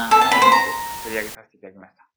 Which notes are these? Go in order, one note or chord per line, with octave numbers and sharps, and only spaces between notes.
A4
A5
B5
C5
A#5